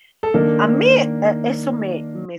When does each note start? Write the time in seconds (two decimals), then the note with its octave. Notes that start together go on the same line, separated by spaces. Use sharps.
0.23 A4
0.34 D#3 A#3 D4 A#4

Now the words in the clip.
A mí eh, eso me, me